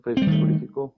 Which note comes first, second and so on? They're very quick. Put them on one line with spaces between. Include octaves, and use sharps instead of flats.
C4 G3 D#3 A3